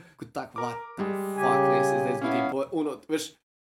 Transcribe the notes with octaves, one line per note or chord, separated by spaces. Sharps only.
A#4 D6
G3 G#3
C#3 G4 G#5
B3 C#4 E4 F5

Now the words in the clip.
kot tak, what the fuck naj se zdaj zgodi. Po, ono, veš,